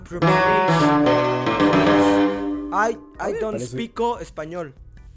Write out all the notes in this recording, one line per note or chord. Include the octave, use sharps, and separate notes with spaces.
E3
F#3
E3
D3
B2
A2
G2
F#2
G2